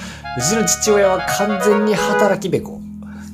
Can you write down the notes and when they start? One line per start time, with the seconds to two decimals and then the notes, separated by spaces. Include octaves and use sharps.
0.24 F5 G#5
0.39 D#5 F#5
0.86 C#5 F5
1.02 D#5 F#5
1.18 F5 G#5
1.28 D#5 F#5
1.38 D#5 F#5
1.49 C#5 F5
1.60 B4 D#5
1.70 A#4 C#5
1.96 G#4 B4
2.12 G#4 B4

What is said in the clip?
うちの父親は完全に働きべこ。